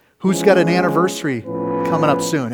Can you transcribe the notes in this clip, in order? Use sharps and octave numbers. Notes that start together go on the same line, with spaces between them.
E3 F3 G#3 B3 C#4
A2 F3 B3 C#4 B4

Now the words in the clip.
Who's got an anniversary coming up soon?